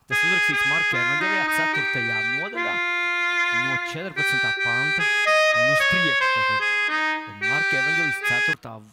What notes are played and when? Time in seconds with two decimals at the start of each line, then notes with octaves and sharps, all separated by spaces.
0.11 G#4
0.53 G#4
0.93 F4
1.21 D#4
1.47 D#4
1.74 G4
2.56 F4
4.17 G4
4.59 G4
4.99 G#4
5.26 D#5
5.53 D#5
5.80 C#5
6.21 C5
6.61 G#4
6.89 D#4
7.42 G4
8.23 G#4